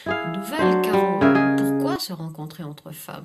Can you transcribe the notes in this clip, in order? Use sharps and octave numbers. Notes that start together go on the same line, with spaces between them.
E4 G#4 F5
F#3 D4 C5
G3
C#3 G#4 A#4 E5
G#4 D#5